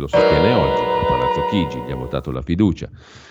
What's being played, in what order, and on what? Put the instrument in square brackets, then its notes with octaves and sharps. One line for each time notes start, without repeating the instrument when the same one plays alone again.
[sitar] G#2 F#3 [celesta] A#4 D5 [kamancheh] B4 A#5